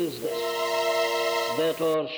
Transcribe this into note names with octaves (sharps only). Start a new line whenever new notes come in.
A#2 E5 A#5 C6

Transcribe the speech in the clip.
is this that or